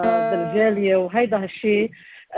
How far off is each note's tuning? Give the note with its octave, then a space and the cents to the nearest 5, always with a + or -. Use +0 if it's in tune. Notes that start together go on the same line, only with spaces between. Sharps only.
A3 +45